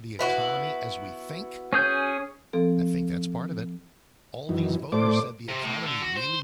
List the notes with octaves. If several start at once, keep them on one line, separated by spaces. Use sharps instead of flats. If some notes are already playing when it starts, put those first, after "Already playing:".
B3 E4 F#4
C#4 G#4 G6
F3 C4 A4
F#2 D#3 E3
A2 A3 C5 D5 D6
C3
A2
D3
F#4
C5